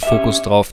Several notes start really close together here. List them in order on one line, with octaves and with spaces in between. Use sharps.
E5 G4 C#4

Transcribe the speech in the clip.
Fokus drauf.